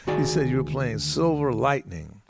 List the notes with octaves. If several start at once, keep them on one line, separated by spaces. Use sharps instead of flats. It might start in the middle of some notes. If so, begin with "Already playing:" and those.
D2 D#3 F#4 G#4 D5 G#5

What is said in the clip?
He said, you were playing silver lightning.